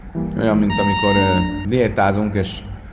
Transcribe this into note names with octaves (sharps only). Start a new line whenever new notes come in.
E3 G3 A#3
A#5
A3 D4